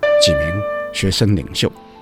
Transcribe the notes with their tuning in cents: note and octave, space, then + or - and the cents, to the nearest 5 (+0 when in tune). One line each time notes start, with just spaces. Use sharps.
D5 +10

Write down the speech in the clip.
几名学生领袖。